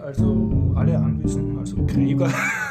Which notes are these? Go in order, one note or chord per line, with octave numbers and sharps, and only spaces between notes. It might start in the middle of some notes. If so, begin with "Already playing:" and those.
G1 A2 C3 F#3
D#1 A#1 F2 C#3
D#2 A2 D#3
A#1 G3 D4
F#1 C2 F2 D3
C3 G3 A3 C#4